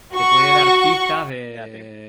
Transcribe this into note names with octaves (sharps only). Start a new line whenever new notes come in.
F#4 C#6